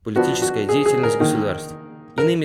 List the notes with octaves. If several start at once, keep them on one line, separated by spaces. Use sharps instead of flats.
F3 B3 D4 F#4
F#4
G#4
G#4
A#4
D#3 A#3 D#4
A#4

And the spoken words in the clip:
политическая деятельность государства. Иными